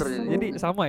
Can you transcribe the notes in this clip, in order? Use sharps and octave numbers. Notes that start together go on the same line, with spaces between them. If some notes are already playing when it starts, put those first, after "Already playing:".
Already playing: G3
C4
A#3
G3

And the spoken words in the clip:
itu- jadi. jadi sama